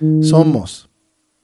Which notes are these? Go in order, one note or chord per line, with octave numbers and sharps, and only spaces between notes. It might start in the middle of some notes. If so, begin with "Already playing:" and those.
Already playing: D#3